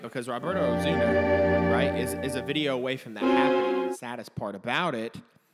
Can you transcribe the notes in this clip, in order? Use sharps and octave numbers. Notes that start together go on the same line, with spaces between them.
F2 A#3 D4 G4 D5
C4 C#4 F4 F#4 C5 G#5